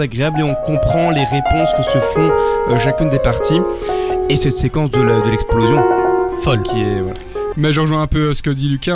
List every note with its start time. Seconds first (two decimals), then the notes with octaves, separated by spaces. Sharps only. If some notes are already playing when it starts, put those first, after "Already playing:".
0.24 G#5
0.34 F#5
0.48 D#5
0.62 C#5
0.76 D#5
0.90 F5
1.04 F#5
1.18 G#5
1.32 F#5
1.45 F5
1.59 D#5
1.73 D#5
1.87 C#5
2.02 A#4
2.15 G#4
2.29 A#4
2.72 F5
2.86 D#5
3.00 C#5
3.13 C5
3.26 A#4
3.40 G#4
3.54 F4
3.82 G#4
3.89 F#4
4.10 F#4
4.93 G#4
5.07 A#4
5.21 A#4
5.49 A#4
5.63 F4
5.77 F#4
5.91 F#4
5.98 F4
6.05 F#4
6.19 F4
6.32 F4
6.46 F#4
6.57 F4
6.69 F#4
7.35 G#4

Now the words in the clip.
agréable et on comprend les réponses que se font euh, chacune des parties et cette séquence de la- de l'explosion Folle. qui est voilà. Mais je rejoins un peu ce que dit Lucas.